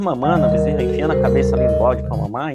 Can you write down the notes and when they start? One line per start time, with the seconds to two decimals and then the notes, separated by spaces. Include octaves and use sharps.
0.22 D2 C3 D#3 G3 F#5
0.37 D#5
0.52 A#4
0.67 A4
0.79 F#4
0.89 A4
1.02 A#4
1.12 D2 C3 G3 C5
1.28 A#4
1.42 A4
1.57 D#5
2.05 C3 D#3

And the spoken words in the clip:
mamando, a bezerra enfiando a cabeça ali no balde para mamar,